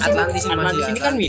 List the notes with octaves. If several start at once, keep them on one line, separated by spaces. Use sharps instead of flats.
D5
G#4
C5
G5
A4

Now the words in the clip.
ini- Atlantis ini Atlantis masih ini kan Atlantis.